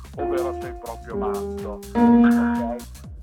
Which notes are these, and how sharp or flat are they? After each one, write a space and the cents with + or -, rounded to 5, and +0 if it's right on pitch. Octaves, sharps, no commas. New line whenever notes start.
F4 +5
G3 +35
A#3 +30